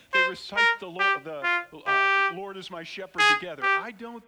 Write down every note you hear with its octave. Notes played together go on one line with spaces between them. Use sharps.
C5
A#4
G4
F4
G4
G#4
G4